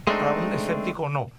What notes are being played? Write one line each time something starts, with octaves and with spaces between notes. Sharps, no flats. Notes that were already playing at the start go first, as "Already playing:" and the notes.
G#3 A3 C4 D4 D#4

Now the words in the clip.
Para un escéptico no.